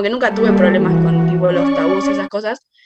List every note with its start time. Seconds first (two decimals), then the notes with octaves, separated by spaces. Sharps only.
0.24 G3 A#3 G4 A4
0.75 E3 F#4
1.44 C#4 D5 C#6